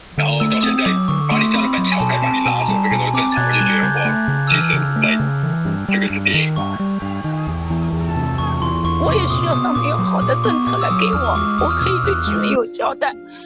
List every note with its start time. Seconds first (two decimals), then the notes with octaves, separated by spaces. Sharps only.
0.18 D3
0.40 A3 E6
0.63 C4 D#6
0.86 F#3 D6
1.08 D3 C#6
1.31 A3 C6
1.54 C4 B5
1.78 F#3
1.92 G#5
2.00 B2 A5
2.22 C4 A5
2.45 B2 G#5
2.62 A#5
2.68 G3 A5
2.91 B2 G#5
3.13 C4 D6
3.32 A6
3.36 B2 F#6 G#6
3.59 G3 F#6 G#6
3.73 G#6
3.83 C#3 G6
4.05 A3 F#6
4.28 C#3
4.47 E6
4.51 E3 F6
4.73 C#3
4.96 A3
5.20 C#3
5.43 E3
5.65 G2
5.88 G3
6.10 G2
6.34 D#3
6.56 G2 C#6
6.79 G3
7.02 G2
7.24 D#3
7.47 E2
7.70 E3
7.93 E2
8.16 C3
8.38 E2 C#6
8.62 E3 C6
8.84 E2 C#6
9.07 C3 D6
9.30 A#2 D#6
9.53 B3 D#6
9.75 A#2 D6
9.98 F#3
10.21 A#2 D6
10.44 B3 C#6
10.67 A#2 D6
10.81 E6
10.90 F#3 D#6
11.13 E2 F6
11.24 C#6
11.35 G#3 D6
11.58 E2 D#6
11.71 F6
11.81 B2 E6
12.03 E2 F#6
12.26 G#3 F6